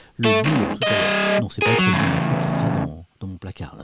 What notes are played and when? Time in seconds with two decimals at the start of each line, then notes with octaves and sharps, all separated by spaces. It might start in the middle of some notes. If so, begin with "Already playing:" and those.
0.25 A3 A4
0.45 C2 G#2
0.83 G3 D#5
1.62 G#4 A#4
1.79 F#3
1.93 E2 C#3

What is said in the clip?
le dire tout à l'heure. Non, c'est pas le président Macron qui sera dans, mon placard.